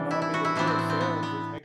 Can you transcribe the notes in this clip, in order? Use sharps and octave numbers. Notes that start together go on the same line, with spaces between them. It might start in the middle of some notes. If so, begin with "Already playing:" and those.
Already playing: C3 E3 G3 D4
E4
E4
F#4
E4
A2 E3 B3 D4
C4
D4
C4
B3
B3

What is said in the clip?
know, I mean, the rule of sales is make